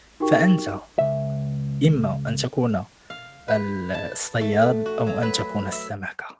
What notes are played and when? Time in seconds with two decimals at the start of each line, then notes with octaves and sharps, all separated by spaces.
0.20 D#4 F#4 G4 A#4 G5 C#6
0.99 C#2 E5
3.10 F5
3.48 B4
3.94 A5
4.41 A3
4.86 F#4
5.07 F#3
5.23 B4
5.72 E5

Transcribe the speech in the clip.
فأنت إما أن تكون الصياد أو أن تكون السمكة.